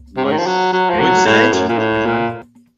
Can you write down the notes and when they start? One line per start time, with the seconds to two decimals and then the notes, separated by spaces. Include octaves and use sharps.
0.17 C3
0.24 C#3
0.32 D#3
0.39 F3
0.46 F#3
0.73 F#3
0.90 F3
1.00 F#3
1.26 A2
1.53 F#2
1.69 A#2
1.79 A2
2.06 A#2